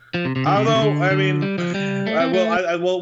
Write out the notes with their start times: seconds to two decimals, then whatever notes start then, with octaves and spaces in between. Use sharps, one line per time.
0.14 F3
0.25 C3
0.36 C3
0.46 D3
0.57 C3
0.68 D3
0.75 C3
0.82 D3
1.11 D3
1.42 G3
1.58 F3
1.74 G3
2.07 A3
2.20 C4
2.34 A3